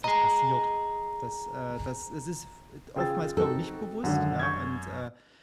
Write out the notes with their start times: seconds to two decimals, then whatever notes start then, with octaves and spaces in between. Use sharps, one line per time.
0.04 G#4 D#5 A#5
2.96 C#3 F4 G#4 G5 E6 A6
3.37 C4 D#4 F#4 A4
4.04 G#1 F#2 D3 F#5
4.39 C#6 G6 G#6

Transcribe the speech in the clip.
das passiert. Das, äh, das, das ist oftmals, glaube ich, nicht bewusst. Ja? Und äh,